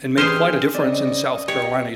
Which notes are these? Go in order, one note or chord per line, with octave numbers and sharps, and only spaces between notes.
E2 B3 G4 G#4 C5 F6
C#3 C4 D5 D#5
G4 C#5